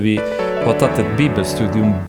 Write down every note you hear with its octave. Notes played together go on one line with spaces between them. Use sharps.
A3 B4 D5
B4
F#3 A4 C#5
E5
D3 B4 D5
E2 C#5 E5
A3
F#3
D3
E2
E5